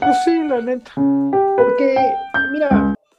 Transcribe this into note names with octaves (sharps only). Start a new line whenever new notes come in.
F#5
C#3
G4
B4
G5
G6
C#2